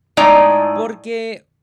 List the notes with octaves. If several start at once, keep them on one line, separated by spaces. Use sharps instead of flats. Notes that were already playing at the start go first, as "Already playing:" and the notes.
A2 G#3 D#4 D5